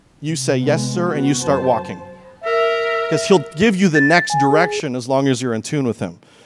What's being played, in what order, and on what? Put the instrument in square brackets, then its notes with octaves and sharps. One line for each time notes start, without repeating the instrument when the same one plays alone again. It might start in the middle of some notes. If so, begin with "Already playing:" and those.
[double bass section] C3
[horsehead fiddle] G#3 B3
B3 F#4
[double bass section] F#2 [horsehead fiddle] C5 A5
[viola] A#4 [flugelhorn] E5
[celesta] A6
G#5
G#4